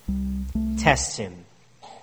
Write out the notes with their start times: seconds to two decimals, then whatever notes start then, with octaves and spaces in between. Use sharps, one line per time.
0.08 C2 G3
0.55 C2 A3